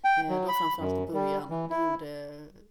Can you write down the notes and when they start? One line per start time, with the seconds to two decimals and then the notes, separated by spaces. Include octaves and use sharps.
0.04 G5
0.29 F#3
0.48 B5
0.79 F#2
1.13 G3
1.50 E3
1.70 E4